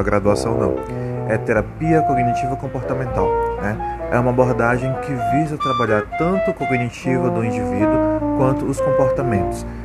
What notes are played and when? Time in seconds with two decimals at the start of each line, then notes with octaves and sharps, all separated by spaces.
0.23 C2
0.89 B2
1.83 F5
2.82 E2
3.06 C4
3.18 A#4
3.58 B3
3.80 G#5
4.00 E3
4.39 D3
4.64 D#2
4.82 E5
4.94 B3
5.18 F5
5.60 D6
5.86 G#4
6.12 F5
6.32 E5
6.60 F5
7.05 F3
7.41 B3
7.80 D#4
8.20 D4
8.78 C5
9.19 F4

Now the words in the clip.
graduação, não. É terapia cognitiva comportamental. Né? É uma abordagem que visa trabalhar tanto o cognitivo do indivíduo quanto os comportamentos.